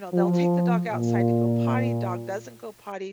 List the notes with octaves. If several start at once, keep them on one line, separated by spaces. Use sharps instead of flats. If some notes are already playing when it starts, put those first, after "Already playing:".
F3
A#2